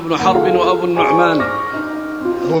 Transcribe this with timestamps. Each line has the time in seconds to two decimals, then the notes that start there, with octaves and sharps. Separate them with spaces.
0.19 D#2 F#5
0.34 F4 G#4 A4 F5
0.96 G#4 C5 D5 G#5 C#6
1.39 C#6 D6 F6 A#6
1.73 D#4
2.21 C4 F4